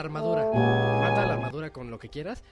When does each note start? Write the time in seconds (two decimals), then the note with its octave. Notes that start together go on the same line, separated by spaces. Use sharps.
0.16 A3
0.54 C#2 A#2 G4 F#5 G#5